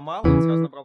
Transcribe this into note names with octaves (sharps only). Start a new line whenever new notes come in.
E2 C#3 E3